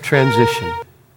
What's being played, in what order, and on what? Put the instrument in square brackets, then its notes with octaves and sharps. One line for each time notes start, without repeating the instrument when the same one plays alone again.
[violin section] A#4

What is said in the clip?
transition,